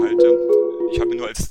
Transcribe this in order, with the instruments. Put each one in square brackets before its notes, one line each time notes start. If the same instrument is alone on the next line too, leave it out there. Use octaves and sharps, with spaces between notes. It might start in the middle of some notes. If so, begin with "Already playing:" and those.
Already playing: [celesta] F4
B4
G#4
F4
F4